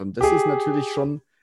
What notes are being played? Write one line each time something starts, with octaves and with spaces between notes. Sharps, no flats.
G4 G#4